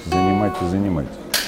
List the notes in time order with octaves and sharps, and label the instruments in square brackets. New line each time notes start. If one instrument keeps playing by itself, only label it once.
[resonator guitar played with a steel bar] F#4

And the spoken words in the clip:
занимать и занимать.